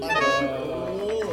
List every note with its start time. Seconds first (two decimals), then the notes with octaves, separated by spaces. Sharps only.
0.10 A5
0.15 D#5
0.20 C#5